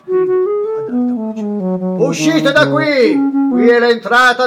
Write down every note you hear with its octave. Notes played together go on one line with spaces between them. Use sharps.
F#4
F#4
G#4
A4
B3
A3
A3
G#3
F#3
F#3
E3
D#3
C#3
D#4
C#4
C#4
B3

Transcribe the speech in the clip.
gridò ad alta voce. Uscite da qui! Qui è l'entrata